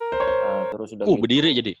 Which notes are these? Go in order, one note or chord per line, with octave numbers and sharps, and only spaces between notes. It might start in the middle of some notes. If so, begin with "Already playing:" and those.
Already playing: A#4
C5
C#5
C5